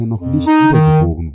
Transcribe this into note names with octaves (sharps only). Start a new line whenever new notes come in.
F2
D#4
D#3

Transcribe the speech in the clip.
er noch nicht wiedergeboren